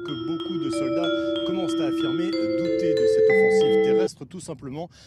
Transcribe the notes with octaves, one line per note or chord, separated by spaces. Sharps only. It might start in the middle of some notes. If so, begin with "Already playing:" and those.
Already playing: F4
E4
E4
D5
F4
E4
E4
F4
C5
A4
A4
G3
E4